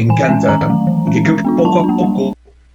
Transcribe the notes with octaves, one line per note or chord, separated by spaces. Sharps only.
E3 G#5
G#3 C#4 G#5
D#3 A#5
F#3 A3
E3
G#3 C#4
G#3
B3 D4 F4
F#3 A5
D4
A#3
G3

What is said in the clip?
encanta y que creo que poco a poco